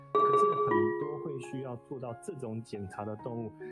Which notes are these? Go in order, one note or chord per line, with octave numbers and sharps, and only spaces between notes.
G#4
G#4
G#4
F4